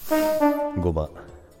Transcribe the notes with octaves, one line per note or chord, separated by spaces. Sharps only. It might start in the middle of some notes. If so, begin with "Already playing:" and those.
D#4
D4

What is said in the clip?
5番